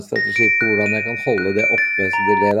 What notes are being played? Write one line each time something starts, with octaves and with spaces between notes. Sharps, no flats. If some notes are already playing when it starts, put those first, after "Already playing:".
A#6
D7
F#6
D#7
F#6
D7
A6
A#5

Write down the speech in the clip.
en strategi på hvordan jeg kan holde det oppe, så de ler